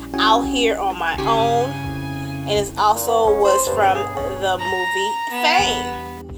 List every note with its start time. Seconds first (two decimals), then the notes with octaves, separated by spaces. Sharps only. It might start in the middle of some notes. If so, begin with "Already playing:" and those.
0.14 C#4 E4 F#4 G#4 G5 G#5
1.18 C#3 G4 G#4 G#5
2.95 A#2
3.08 B3
3.27 C#4
3.45 C5
3.67 G2
3.82 C#3
3.95 G#4
4.16 C#4
4.59 A#5
5.31 B3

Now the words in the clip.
Out Here on My Own, and it also was from the movie Fame.